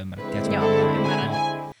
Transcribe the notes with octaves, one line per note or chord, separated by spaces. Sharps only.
D3 G#3 C4 E4 B4
A4
G#5
G#5